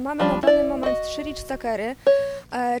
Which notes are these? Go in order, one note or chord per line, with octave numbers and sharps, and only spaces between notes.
F3 G3 D4
E4 D5
F#4 D#5
C#5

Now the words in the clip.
Mamy na dany moment trzy Richstackery. E,